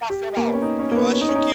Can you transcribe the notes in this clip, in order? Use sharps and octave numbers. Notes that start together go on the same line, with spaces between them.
G4
A#3
B3
C#4
D#4
C#4
A#3
B3
C#4
D#4
C#4
D#4